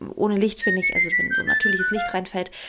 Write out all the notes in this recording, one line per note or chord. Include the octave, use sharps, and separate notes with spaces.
A#6
C#7
C7
B6
G6
A6
A6
F#6
F5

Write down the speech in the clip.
ohne Licht, finde ich, also wenn so natürliches Licht reinfällt,